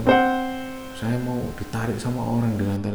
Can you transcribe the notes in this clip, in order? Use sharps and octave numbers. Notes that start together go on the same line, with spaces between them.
C4 C5 F#5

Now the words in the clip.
pak. Saya mau ditarik sama orang di lantai